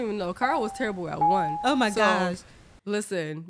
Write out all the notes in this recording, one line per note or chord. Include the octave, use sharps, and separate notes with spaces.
G5
G#5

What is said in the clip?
even know. Carl was terrible at one. oh my So, gosh Listen,